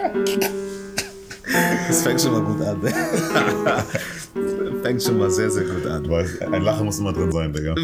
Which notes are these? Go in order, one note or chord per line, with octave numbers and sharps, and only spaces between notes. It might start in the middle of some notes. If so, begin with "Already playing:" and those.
Already playing: G#3
G3
F3
E3
D#3
E3
G#3
G3
G3
F#3
D#3
G3